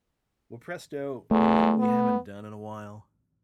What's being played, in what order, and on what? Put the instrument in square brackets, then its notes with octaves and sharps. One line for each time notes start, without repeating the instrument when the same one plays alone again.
[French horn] E2 [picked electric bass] A3
[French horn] B3